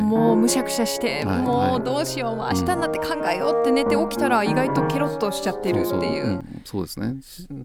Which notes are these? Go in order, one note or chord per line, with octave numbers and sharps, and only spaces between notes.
D#3
F3 G#3
C#4
C#3
F2
G#3
C#4
C#3
C#3
C3
F2
D#4
D#3
A#3
D#3
D#4
D#3
A#3
D#3
G#2 A#3
C#4
A#2
G3
D#3
G#2
C#3
D#3 A#3
C#4
G3
G#2
F3 G#3
C#4
F3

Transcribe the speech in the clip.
もうむしゃくしゃして、はい。もはい。うどうしよう、明日になって考えようって寝て起きたら意外とケロッとしちゃってるっていう。そうそう,、ん、そうですね。